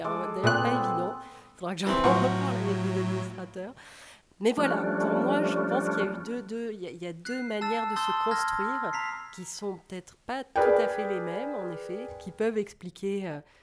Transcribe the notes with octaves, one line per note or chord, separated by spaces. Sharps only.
G#3 A4 D6
A#2 B3 C4 F#6
E3 C4
A2 F3 F#3 F#5 C#6
F3 G3 A3 C#4 D4
F#6 C7
A5 E6 A6
A5 C6 D#6 E6 G6 A6
F6 G#6 A#6
A#5 B6 C7
G#4 A#4 B4 D5 G5